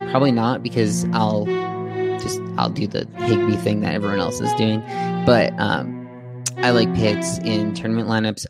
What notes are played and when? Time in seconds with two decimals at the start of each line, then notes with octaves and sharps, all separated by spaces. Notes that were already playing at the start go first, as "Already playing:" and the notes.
Already playing: A#2 F3 G4
0.60 A#2 F3
1.46 A2 E3 F#4
1.89 F#4
2.31 A2 F3
3.16 A2 F3 F4
4.02 B2 B4
4.44 G#4
4.86 A#2 F3 G4
5.72 B2
6.57 C3 F3 F#4
7.01 E4
7.43 A#2 F3 E4